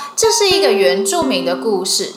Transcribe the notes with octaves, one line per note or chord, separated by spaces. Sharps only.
A#5
G4
C4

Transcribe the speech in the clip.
这是一个原住民的故事。